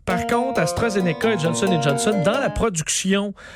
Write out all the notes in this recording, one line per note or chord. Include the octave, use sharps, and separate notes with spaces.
A#3
A#3
F3
A#2
B3
A#2
A#2
A#3
B2
D4
G#3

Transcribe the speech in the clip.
Par contre, AstraZeneca et Johnson Johnson, dans la production,